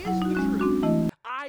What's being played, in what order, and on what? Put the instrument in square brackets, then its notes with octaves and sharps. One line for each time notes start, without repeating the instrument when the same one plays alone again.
[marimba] F#3 E4 F#5
D#4 F#4
G#3 C#4 F#6
C4 D4 F#4
E3 A3 E4 D#5